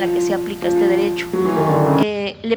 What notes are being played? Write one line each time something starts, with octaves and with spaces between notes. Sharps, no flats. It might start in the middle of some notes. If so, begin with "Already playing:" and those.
Already playing: F3
F3
F#3
E3
D#3
D3
C#3